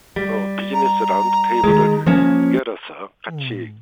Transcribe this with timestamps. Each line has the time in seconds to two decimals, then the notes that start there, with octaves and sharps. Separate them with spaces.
0.16 G3
0.74 A#5
1.64 D#3 G#3
2.06 F3 A#3 C#4